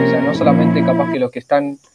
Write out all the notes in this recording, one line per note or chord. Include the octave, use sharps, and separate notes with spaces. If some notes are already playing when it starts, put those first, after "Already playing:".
Already playing: C3 F3 A#3 C#4 A#4
A#2 F3 A#3 C#4 E4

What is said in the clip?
O sea, no solamente capaz que los que están